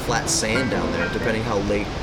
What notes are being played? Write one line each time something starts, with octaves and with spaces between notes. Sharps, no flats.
D3
E3
G#1 C#4 F6 G6 B6 C#7
F3 A3 A#3 C4
F6 G6 A#6 D7 D#7
E3 B3 D5 A#6